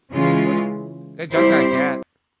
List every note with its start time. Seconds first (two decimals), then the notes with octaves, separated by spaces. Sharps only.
0.12 C#3 E3 G#3 C#4 F4
1.32 G3 C4 E4 G4 C5